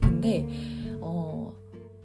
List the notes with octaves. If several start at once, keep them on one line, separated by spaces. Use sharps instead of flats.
D3 A#3